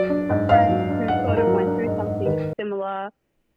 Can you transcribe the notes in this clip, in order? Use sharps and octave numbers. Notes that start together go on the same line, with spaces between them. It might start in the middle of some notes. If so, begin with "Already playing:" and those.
Already playing: F#3 D5
D4
G#2
G#2 F5
F#3
D4
G#2 F#5
G#2
A#4
F#3
D4
G#2
G#2
D#3 B4